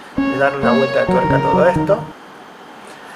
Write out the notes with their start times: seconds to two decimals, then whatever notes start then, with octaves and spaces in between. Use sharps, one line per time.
0.18 C#4 C#5
0.63 A#3 C#5
1.08 F#3 A#4
1.24 D#3
1.30 C#3
1.53 F#3
1.76 D#3